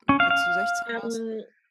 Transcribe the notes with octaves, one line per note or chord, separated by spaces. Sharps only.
C#4
F5
F5